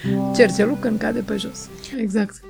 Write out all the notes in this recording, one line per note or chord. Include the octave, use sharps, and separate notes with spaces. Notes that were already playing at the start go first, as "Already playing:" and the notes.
C3 G3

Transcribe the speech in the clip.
cercelul când cade pe jos. Exact.